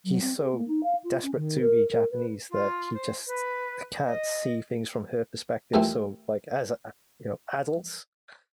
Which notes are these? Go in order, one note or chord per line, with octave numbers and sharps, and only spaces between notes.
F#3
C4
G#4
A#3
D#4
F5
F4
C#4
D#3
A#4
A#4
B4
F4
C5
B4
D#5
D#2 E3 F3 A3 C4